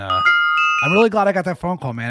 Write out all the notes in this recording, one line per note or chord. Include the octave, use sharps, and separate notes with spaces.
D#6
F6 C7
E7
D#7